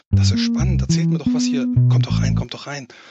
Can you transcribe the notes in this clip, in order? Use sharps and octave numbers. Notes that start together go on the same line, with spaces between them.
G2
A#3
C2
E3
B3
B2
A1